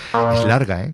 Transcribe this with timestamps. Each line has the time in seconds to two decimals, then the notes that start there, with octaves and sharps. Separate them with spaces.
0.14 A#2